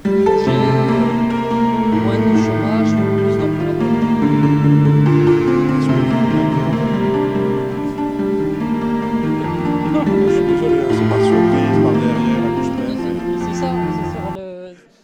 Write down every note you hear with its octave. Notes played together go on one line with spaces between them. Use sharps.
G3
A4
C3
C3
A#3
A#3
A#4
A#3
A3
A2
A3
A2
D#3
D#3
G3
G3
D#3
F4
A#3
A#3
D3
D3
D3
D3
A#2
A#2
C4
C4
C3
A#3
D#3
C3
A#3
G3
D4
G3
D4
D4
D4
G3
D#3
A#3
A#3
A#3
D#3
F2
D4
D#3
G3
F4
F4
F4
A2
G4
F3
C4
D#3
A#3
A#3
F4
C4
C4
F3
F3
F2
F2
D#3
F2